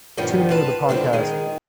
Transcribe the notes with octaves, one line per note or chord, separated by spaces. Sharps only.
G2 A#2 D#3 F3 G3 B3
F4 B4 A5
D3 D#3 F3 C4 E4
D#3 G#3